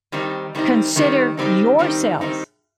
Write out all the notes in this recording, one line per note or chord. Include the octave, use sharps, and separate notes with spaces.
D#3 G3 C4 D#4
D#3 G3 C4 D#4
D#3 G3 C4 D#4
D#3 G3 C4 D#4
D#3 G3 C4 D#4
D#3 G3 C4 D#4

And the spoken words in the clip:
consider yourselves